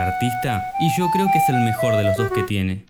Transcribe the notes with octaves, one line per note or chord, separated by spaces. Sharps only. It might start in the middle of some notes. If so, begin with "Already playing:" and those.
Already playing: F#5
F#5
G5
A5
G5
F#5
E5
E5
G4
F#4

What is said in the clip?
artista y yo creo que es el mejor de los dos que tiene.